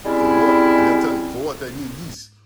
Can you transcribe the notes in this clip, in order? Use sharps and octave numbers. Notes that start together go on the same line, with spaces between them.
G3 G#3 C4 C#4 E4